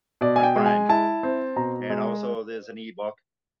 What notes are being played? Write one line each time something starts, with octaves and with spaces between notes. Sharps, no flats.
B2 D5
G#5
G5
G#3
G#5
E4 A5
C4
B2 A#5
G#3